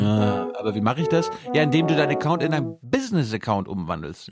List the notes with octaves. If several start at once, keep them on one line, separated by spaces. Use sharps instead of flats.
B3 G#4
B3
F#2 A4
B3
F#3 G#3 A3 C#4 D#4 F#4
E3